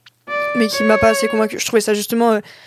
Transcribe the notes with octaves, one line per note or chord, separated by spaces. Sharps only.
D5
C#5